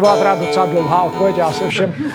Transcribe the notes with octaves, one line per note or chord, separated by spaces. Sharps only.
D3 C5 E5
D3
E2
E2
D3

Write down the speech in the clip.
byla teda docela dlouhá odpověď, já se všem,